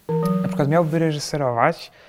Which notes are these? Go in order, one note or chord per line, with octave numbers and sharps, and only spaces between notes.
E3
F#3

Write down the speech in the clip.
na przykład miał wyreżyserować